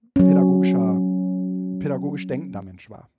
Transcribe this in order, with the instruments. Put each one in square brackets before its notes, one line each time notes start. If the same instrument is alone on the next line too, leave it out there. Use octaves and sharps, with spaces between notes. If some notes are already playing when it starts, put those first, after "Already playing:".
[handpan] F#3 C#4